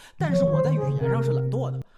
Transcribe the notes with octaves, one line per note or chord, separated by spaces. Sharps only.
D#3
F3 C#5
F3
D#3 C#5
C5
D#3
G#4
C#3
C3 A#4